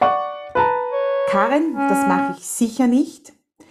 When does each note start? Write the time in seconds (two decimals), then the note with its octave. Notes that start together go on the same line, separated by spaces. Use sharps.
0.01 D5 F#5 C#6
0.55 B4 A5 A#5
0.93 C#5
1.74 C#4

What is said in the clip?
Karin, das mache ich sicher nicht.